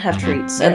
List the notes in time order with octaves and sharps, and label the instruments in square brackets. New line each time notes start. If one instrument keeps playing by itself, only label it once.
[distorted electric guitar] G2
[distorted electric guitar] F#2 [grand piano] C4